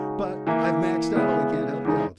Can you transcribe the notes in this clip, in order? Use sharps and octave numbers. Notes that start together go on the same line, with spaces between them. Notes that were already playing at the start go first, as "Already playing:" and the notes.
Already playing: C#3 G#3 D#4 F#4
E3 A#3 E4
C#3 G#3 B3 E4
E2 C#3 G#3 D#4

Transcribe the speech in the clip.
but I've maxed out, I can't help you out.